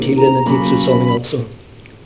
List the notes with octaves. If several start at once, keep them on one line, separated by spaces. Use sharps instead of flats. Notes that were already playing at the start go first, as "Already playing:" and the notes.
Already playing: D#2 D#3 A#3
A#5
A#5
C#3 F#3 A#3 B5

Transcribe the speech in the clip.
til denne tidshusholdning, altså,